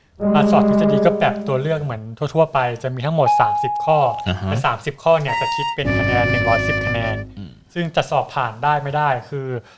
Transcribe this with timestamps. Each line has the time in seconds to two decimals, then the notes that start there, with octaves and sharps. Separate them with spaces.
0.21 G3 G#3
3.26 G#5
5.28 A#5 A#6 B6
5.85 G#1 F#2 D5